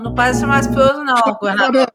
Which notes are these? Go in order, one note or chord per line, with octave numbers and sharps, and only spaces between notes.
B1
A#2 G#3
B1